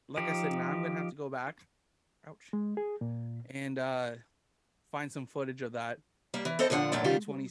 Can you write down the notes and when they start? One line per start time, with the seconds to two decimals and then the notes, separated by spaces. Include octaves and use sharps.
0.17 F3 D#4 G4
2.53 G#3
2.77 G#4
3.01 A#2
6.34 G3 A#3
6.45 E3
6.59 C4 D#4 A4 C5
6.70 A#2 D3 F3 D4 F#5
6.92 F#2 A#2 A3 D5
7.04 D#3 G3 F4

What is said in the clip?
like I said, now I'm gonna have to go back. Ouch. And uh find some footage of that 2020 Mhm.